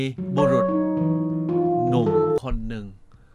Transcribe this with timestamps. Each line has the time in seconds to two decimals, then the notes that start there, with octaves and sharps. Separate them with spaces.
0.18 F#3
0.38 C#5
0.69 D#4
0.97 E3
1.49 F4
1.87 D#3
2.06 A4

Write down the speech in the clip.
บุรุษหนุ่มคนหนึ่ง